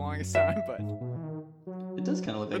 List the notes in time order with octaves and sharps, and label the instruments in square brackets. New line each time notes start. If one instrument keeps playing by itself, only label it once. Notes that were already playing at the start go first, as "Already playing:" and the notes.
Already playing: [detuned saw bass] F#2
[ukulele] E5
[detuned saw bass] G#2
B2
E3
D#3
F#3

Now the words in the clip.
longest time. But It does kind of look like.